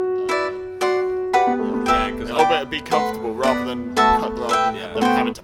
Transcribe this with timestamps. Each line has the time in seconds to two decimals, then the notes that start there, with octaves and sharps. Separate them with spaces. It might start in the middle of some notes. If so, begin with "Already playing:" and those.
Already playing: F#4
0.29 E4 B4 D5
0.81 F#4 D5 F#5 C6
1.33 G4 B4 D5 F#5 B5
1.47 B3
1.59 A3
1.74 B3
1.86 G4 B4 E5 G5
2.39 D5 G5 B5 D6
2.91 A3 B4 F#5 C6
3.43 B3 D5 F#5 B5
3.96 A3 F#4 B4 E5 A5
4.49 B4 E5 G5
4.95 A3
5.01 B3 F#4 C5 G5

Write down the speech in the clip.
Uh, uh, yeah. because oh, I- but be comfortable rather than cut rather than Yeah. them having to